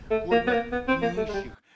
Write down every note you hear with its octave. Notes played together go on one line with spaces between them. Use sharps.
A3
A#3
B3
A#3
B3
C4
A#3
A3
G#3
G3